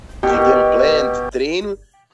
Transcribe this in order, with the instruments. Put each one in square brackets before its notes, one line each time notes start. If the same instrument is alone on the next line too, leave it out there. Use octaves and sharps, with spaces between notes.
[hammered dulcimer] B2 [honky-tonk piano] G4